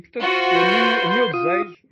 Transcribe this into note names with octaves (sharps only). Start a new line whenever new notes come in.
F4 F#4 C5
B4 C6 G6
F4 D#6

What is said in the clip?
portanto, é minha, o meu desejo,